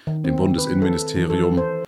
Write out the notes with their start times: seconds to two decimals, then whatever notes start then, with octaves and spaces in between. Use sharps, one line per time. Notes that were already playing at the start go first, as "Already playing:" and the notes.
0.07 D#3
0.24 C4
0.58 B4
0.82 A4
1.17 E3
1.30 A4
1.57 C5